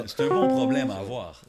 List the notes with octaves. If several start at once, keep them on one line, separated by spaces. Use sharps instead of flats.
A#4
F#4
C4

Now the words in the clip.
un, c'est un bon problème à avoir.